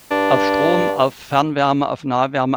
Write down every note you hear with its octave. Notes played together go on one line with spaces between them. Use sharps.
G2 D4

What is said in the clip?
auf Strom, auf Fernwärme, auf Nahwärme.